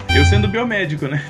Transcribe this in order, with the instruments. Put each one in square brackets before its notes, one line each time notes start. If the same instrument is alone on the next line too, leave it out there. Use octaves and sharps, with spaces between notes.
[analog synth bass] F2 [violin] G5
[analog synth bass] A#2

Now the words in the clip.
Eu sendo biomédico, né?